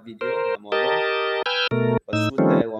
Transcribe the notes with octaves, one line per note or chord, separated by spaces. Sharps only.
A#4 C5
G4 A#4 D#5 A5
B4 G5 G#5 E6 F6 G6
B2 A3 A#4
A2 D#4 E6
D#3 F3 G3 A3 C4 C#4